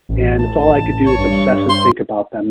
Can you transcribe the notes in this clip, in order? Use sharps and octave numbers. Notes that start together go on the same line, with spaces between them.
A1
A5
A1
C#5
G2
C6